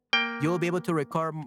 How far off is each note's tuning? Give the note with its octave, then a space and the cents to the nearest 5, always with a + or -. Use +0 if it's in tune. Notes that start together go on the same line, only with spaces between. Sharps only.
A#3 +0 G5 +10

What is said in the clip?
you'll be able to record